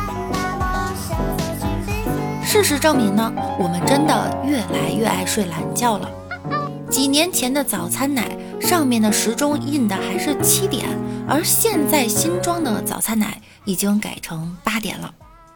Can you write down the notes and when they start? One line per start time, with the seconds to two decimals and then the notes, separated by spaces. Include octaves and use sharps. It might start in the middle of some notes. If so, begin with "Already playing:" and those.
Already playing: G2
0.16 F5
0.29 D3 G3 B3 D4
0.44 F#5
0.53 G5
0.61 F#5
0.74 G2 G5
1.18 D3 G3 B3 D4
1.61 G2 G#5
2.06 D3 G3 B3 D4
2.50 G2
2.93 D3 G3 B3 D4
3.37 F#2 G5
3.49 G#5
3.60 G5
3.81 D3 G3 A#3 C#4 A5
3.95 G#5
4.06 G5
4.15 F#5
4.25 F#2 F5
4.70 D3 G3 A#3 C#4
5.13 F#2
5.57 D3 G3 A#3 C#4
6.00 F#2
6.45 D3 G3 A#3 C#4
6.88 A#2 A#4
6.96 A4
7.04 A#4
7.33 F#3 A#3
7.77 A#2
8.20 F#3 A#3
8.53 G#4
8.64 A#2 A4
9.08 F#3 A#3
9.52 A#2
9.96 F#3 A#3
10.14 F#4
10.28 G4
10.39 C2 G#4
10.83 B2 G#3
11.27 C2
11.72 B2 G#3
12.16 C2 C#5
12.25 C5
12.35 C#5
12.60 B2 G#3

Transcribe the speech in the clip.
事实证明呢，我们真的越来越爱睡懒觉了。几年前的早餐奶上面的时钟印的还是七点，而现在新装的早餐奶已经改成八点了。